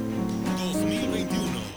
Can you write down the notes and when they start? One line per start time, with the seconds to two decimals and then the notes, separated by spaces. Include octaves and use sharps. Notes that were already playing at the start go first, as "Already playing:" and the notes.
Already playing: A2 C4
0.18 F#3
0.46 F#3
0.74 G#2 D#4
1.02 F#2 C4
1.30 E2 F#3